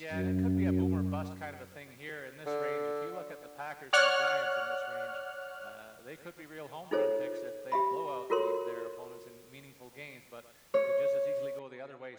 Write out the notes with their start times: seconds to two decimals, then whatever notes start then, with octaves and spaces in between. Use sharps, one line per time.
0.12 F#2
2.46 D3
3.93 C#5 D5 F#5 F6 F#6
6.91 D#4 F4 G#4 A4 C5 C#5
7.72 G4 E5 B5
8.30 F4 F#4 A4 A#4 C#5 C6
10.74 C#5